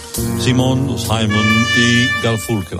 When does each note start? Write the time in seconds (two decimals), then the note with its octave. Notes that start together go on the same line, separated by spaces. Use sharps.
0.18 F#2 A#2
1.31 D5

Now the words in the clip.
Simon, Simon y Garfunkel.